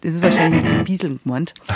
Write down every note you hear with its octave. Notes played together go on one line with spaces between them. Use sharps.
G#3 A#3 D4 F4 C5 E5
G#4 A#4 E5 F5 G#5 A5
F2 A2 A3 B3 C4 D#4
F#2 A#2 E3 G#3 E4 D5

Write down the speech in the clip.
Das ist wahrscheinlich mit dem Bieseln gemeint.